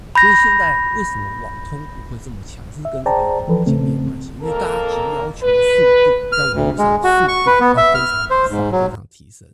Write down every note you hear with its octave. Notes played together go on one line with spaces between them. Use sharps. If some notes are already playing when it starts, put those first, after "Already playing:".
B5 G6 A#6
E5
G#4 C5 D5 G5 A5 A#5
E3 F3 A4 B4
E2 C#3 A3 C4
F2 A#3 A4 A#4
B4
F6
D2
G#3
F#4
C#6
B4
B3
E5
F6
C5
G#2
F#3